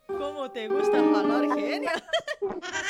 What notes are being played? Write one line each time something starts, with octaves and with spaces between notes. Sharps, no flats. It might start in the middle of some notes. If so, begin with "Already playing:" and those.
G4
G4
G#4
D#4
D4
D4